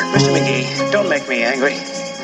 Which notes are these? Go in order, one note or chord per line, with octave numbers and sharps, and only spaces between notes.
C#3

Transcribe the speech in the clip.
Mr. McGee, don't make me angry.